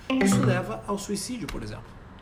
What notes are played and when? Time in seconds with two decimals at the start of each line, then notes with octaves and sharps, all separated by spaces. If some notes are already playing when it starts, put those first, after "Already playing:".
0.10 C4
0.21 G3
0.32 B2
0.43 B2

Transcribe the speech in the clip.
Isso leva ao suicídio, por exemplo.